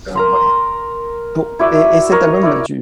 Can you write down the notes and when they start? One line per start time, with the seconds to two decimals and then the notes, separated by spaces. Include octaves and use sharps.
0.15 A#4 A#5 C6
1.59 E4 F#4 D5 E5
2.12 A#4 C#5 D#5
2.43 E4 D5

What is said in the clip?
Euh, et, cet album,